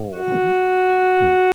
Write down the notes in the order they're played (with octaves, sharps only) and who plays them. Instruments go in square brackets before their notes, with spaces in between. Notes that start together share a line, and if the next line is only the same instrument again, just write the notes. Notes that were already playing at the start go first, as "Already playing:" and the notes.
[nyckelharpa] F#4